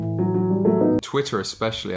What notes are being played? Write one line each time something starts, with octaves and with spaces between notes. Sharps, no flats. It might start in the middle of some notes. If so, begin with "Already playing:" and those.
Already playing: A2 E3
F#3
F#3
G3
F#3 A3
B3 D#4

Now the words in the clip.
yeah. and Twitter especially.